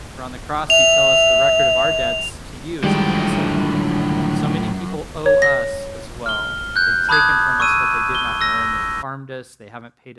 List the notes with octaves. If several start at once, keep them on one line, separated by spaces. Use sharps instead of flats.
E5 F7
F#2 A2 D3 D#3 F3 G3 G#3 G5
C#5
A#6
F6 G7
F#6 G6
A5 B5 D6 D#6 F#6 G#6
C#6 E6 D#7
G7
E6 A#6